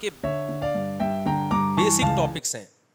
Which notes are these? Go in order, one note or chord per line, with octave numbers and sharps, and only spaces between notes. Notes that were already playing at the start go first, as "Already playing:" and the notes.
D3 C#5 E5
D3
D5 F5
G2
G2 E5 G5
D3 G5 A#5
G2 A#5 D6
E3 A5 C#6
C#2 F5 A5